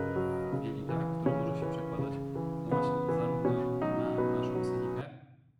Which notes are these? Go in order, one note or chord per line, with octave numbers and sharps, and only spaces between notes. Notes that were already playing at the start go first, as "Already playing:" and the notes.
Already playing: C#3 F#3 A#4 B4 D#5
F#3
C#3
E3
C#3 C#4
E3
C#3
E3
C#3 B3
E3
B2 C#4
F#3 D#4
B2 B4
F#3